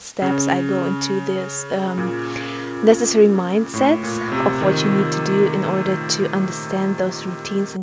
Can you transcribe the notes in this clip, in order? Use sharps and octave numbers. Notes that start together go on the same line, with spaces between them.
C#3
A#2
A2
A#2
C3
D#3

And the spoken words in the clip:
steps. I go into this. Um, necessary mindsets of what you need to do in order to understand those routines and